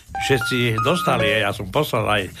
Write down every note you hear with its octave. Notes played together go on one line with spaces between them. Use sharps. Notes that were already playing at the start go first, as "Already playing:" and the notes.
G5
F6
D#6
F3
C#5